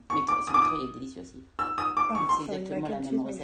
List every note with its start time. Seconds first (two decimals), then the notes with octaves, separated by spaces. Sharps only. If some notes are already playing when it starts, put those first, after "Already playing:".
0.10 C#6
0.28 D6
0.47 D#6
0.54 D6
0.62 D#6
1.59 E6
1.78 D#6
1.97 D6
2.15 C#6
2.29 C6